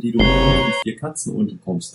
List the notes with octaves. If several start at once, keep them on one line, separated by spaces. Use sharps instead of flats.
F#1 C3 B4 C#5 A#5 C7 G7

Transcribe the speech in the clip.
die du mit Hund und vier Katzen unterkommst.